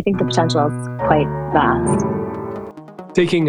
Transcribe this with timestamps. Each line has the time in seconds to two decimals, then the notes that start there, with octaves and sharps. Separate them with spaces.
0.14 B2
0.99 D2 C#5 A#5
1.51 D#2 C3 F3 G5 G#5
1.84 F#2 A2 G3 G4 A4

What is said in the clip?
think the potential is quite vast. Taking